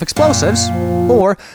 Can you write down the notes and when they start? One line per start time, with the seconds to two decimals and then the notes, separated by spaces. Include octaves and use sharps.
0.16 F#2 A#2 F5
0.71 F3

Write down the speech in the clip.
explosives, or